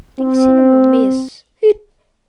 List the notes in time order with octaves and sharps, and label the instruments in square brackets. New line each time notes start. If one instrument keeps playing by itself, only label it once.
[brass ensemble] C4